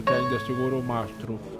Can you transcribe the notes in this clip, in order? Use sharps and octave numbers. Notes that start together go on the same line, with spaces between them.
C#5